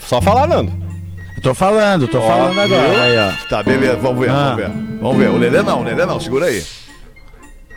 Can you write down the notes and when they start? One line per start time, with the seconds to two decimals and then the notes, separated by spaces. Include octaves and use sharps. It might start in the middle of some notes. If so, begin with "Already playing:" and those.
0.20 F#2 E3
2.03 E4
2.50 C#6
2.89 A5 F6
3.67 B3 D4 D#4 A4 B4 C5
3.85 D#4
4.67 A3
5.12 D#3 F3 G#3 B3
5.53 D2 E3 F3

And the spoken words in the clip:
Só falar, Nando. Tô falando, tô Ó, falando agora. Aí, ó. Tá, beleza, vamos ver, Ah. vamos ver. Vamos ver. O Lele não, o Lele não, segura aí.